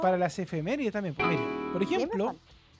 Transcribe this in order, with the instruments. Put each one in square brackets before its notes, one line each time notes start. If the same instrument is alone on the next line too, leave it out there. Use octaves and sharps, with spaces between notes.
[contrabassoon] D#1 [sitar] E4 F#4 [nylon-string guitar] G#4 [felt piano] D#6 E6 D7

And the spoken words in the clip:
para las efemérides también. Pues mire, por ¿Qué me ejemplo,